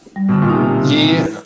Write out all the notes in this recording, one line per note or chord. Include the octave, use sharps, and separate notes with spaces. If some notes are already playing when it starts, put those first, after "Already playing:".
G3
B2
D3
A#2
C3 D#4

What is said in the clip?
je